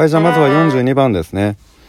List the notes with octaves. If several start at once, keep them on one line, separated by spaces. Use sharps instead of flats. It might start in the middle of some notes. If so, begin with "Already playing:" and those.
G#3
B3
G3